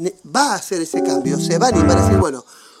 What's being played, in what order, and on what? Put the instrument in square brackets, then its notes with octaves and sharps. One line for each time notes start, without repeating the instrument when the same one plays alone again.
[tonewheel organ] C#4 F#4 G4
E3 G3
[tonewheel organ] E2 A3 E5 [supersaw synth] G2